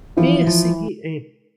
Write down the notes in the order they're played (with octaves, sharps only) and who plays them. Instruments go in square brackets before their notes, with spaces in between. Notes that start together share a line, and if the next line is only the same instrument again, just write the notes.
[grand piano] E3 E4 [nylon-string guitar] F3
[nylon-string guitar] F3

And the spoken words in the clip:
persegui, é,